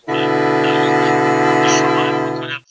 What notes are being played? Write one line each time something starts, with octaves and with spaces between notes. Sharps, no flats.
B2 D3 E4